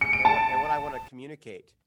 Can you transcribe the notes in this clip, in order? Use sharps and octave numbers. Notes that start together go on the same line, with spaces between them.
C#7
D7
A5